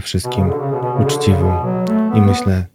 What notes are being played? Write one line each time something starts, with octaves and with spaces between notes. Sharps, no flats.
B2
C#3
D3
C#3
B2
B2
C#3
D3
D3
C#3
B2
F#3
A3
B3
B3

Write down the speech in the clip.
wszystkim uczciwą. I myślę,